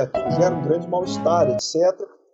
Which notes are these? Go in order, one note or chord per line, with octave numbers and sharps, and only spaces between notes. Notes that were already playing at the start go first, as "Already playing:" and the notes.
E5
E3 B3 F#5
A2 G#3 C#4
D#5